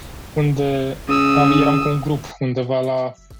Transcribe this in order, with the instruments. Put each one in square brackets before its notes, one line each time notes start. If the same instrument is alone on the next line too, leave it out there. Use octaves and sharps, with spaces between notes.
[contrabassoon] C#3 [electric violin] D#6 E6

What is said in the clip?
unde am, eram cu un grup undeva la